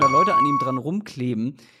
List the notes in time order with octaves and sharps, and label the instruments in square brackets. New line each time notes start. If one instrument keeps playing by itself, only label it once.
[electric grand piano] C#6